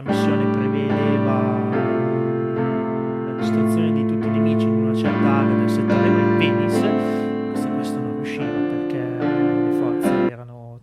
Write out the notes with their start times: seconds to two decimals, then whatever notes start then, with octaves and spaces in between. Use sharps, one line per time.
0.06 A2 G3 D4 G4
0.89 A2 G3 D4 G4
1.72 C3 A3 F4
2.56 C3 A3 F4
3.38 A2 A3 F4
4.21 A2 A3 F4
5.04 A2 G3 D4 F4
5.88 A2 G3 D4 F4
6.72 D3 A3 C4
7.54 D3 A3 C4
8.37 D3 F3 D4
9.20 D3 F3 D4
10.03 G3 C4 F4